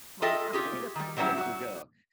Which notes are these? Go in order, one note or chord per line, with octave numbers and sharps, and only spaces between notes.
F4 G#4 A4 D#5 E5 G5
F4 G4 G#4
D#3 G3
A#2 F#3 G3 C#4 E4
F#4